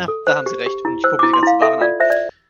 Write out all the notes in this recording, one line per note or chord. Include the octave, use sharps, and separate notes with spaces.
A4
C5
G4
G4
E4
C5 E6
E4 D6
C6
E4 F5
A4 E5
F4 D5
C5 E5
D5